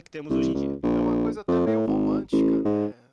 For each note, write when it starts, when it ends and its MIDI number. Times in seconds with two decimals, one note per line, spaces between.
0.30 0.52 36
0.55 0.74 37
0.83 1.29 34
1.48 1.64 41
1.67 1.83 45
1.87 2.18 32
2.33 2.60 33
2.65 2.86 44